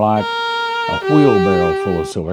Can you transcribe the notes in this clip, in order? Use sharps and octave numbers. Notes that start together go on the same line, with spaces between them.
A#4
G4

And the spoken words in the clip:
like a wheelbarrow full of silver.